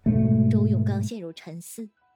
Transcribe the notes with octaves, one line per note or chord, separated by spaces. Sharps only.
G#2 B2 G#3 A3